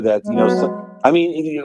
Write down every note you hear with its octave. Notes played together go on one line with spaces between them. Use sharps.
G#3
F#3 B3
G#3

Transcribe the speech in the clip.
That you know, so, I mean,